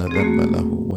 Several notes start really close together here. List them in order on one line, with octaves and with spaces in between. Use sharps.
C4 G#4 A3 A#3 F#4